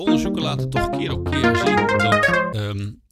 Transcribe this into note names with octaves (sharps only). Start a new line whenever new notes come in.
A#3 D#4
G3
C3
C3
G#3 F4
C#3
F2
F2
D#4
A#3 F4
F4
G3
G#4
G#2 A#4
C5
G#2
F5
G#3 D#5
C#5
F3
C5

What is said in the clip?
onderzoeken laten toch keer op keer zien dat um,